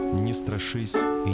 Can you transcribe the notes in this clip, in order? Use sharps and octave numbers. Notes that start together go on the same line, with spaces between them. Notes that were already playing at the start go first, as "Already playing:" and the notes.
Already playing: C#4 F#4
D4 F#4 A4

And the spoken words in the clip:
не страшись и